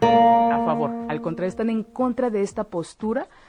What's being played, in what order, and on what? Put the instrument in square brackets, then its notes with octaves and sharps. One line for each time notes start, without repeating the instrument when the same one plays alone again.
[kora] A#3 D5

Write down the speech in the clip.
a favor, al contrario, están en contra de esta postura